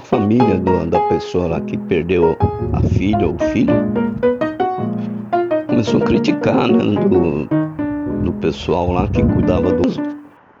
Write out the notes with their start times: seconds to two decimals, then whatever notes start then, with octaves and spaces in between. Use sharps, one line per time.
0.13 F#4 F#5
0.40 B2 G#3 G#4 G#5
0.67 A#4 A#5
0.95 G#4 G#5
1.49 B2 G#3
2.23 A#4 A#5
2.40 G#4 G#5
2.59 A#2 F#3
3.13 F4 F5
3.40 D#4 D#5
3.68 A#2 G#3 D4 D5
3.96 A#3 A#4
4.23 B3 B4
4.41 D#4 D#5
4.60 F#4 F#5
4.78 A#2 F3 G#3
5.33 F4 F5
5.51 D#4 D#5
5.69 D4 D5
5.87 D3 F3 G#3 A#3 A#4
6.01 A#3 A#4
6.14 A#3 A#4
6.28 D4 D5
6.41 A#3 A#4
6.69 F#3 F#4
6.96 B2 F#3 G#3 G#4
7.14 F#3 F#4
7.51 D#3 D#4
7.79 D4
8.06 B2 G#3
9.15 A#2 F3 G#3 B3
9.29 D4
9.43 D4
9.56 B3
9.63 D4
9.70 B3
9.98 D4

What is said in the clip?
família do, da pessoa lá que perdeu a filha ou o filho. Começou a criticar, né, do, do pessoal lá que cuidava dos.